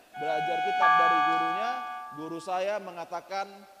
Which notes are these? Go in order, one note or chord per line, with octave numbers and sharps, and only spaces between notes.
F#5 G#5
A5 D6 G#6